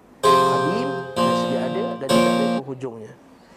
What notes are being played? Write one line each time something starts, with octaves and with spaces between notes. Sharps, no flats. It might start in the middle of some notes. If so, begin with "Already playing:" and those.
C3 F3 G#4 C5
A#2 F3
A#2 F3 A#4 C#5